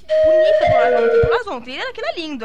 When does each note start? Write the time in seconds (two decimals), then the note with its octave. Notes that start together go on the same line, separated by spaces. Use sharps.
0.09 D#5
0.45 D5
0.52 D#5
0.62 F5
0.70 D#5
0.79 B4
0.96 A#4
1.13 A#4